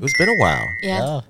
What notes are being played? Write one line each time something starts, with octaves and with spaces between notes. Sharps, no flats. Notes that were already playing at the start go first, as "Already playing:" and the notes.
C7
B6
A#6